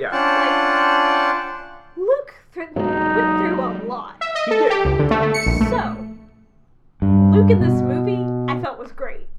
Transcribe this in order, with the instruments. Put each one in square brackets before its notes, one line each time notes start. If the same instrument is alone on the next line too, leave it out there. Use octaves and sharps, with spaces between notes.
[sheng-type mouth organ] C#4 D4 F4 F#5 G5 A5
[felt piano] B1 [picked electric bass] F#3 G#3 [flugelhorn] D#4
[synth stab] E5
D#5
A4
G4
C#2
D3
A3
A3
C#7
A#1
A3
[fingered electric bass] G2
B2